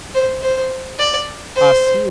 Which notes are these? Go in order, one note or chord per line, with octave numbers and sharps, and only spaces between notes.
C5
C5
D5
C5